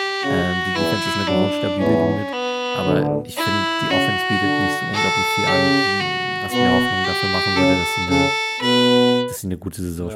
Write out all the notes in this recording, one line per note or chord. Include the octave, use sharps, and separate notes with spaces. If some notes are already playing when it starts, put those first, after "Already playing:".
Already playing: G4
C#3 F#4
E2 E3 E4
F#2 F#3 D4
E2 E3 C#4
B3
D2 D3
E4
C#3 C#4 F#4
D3 D4
A4
C#3 C#4 G4
F#4
B2 B3 F#4
G4
C#3 C#4 A4
C#3 C#4 A4
B2 B3 B4